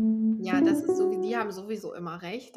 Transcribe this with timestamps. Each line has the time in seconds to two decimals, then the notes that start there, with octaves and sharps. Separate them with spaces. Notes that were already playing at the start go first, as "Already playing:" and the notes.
Already playing: A3
0.53 C#4
0.62 E4
0.71 D4
0.89 F#4